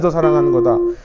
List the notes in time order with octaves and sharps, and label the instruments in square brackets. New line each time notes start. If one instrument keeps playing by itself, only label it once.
[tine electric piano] F4